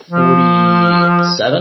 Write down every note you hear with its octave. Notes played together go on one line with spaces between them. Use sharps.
F3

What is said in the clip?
forty seven.